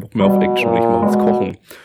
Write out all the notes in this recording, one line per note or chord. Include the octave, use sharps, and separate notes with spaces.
B2 G3
A#2
B2 G#3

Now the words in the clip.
Bock mehr auf Action, ich mache jetzt Kochen.